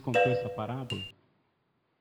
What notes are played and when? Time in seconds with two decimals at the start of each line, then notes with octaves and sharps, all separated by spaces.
0.14 B4 D5 F5 E7
0.90 F7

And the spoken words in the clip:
contou essa parábola?